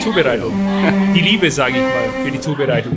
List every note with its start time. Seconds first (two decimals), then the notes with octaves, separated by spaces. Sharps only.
0.51 G3
1.70 C4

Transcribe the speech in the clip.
Zubereitung. Die Liebe, sage ich mal, für die Zubereitung,